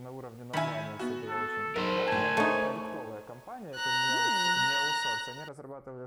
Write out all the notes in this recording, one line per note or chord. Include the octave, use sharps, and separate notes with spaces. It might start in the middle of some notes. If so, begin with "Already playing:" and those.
D#3 E4 E5 G#5 B5
B3 F#4
A4
B1 A#4 C5
A2 G#5 A5
A3 D#4 C#5
A#5 F#6